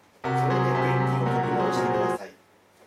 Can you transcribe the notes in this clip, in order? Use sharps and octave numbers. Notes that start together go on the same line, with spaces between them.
C3 F#4 A#4
F#3 G#4 C5
C3
F#3
A#2 F#4 A#4
F#4 A#4
F#3
G#4 C5
A#2 F#4 A#4
G#4 C5